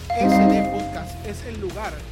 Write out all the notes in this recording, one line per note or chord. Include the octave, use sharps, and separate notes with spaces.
F5
G3 C4 D#4
F5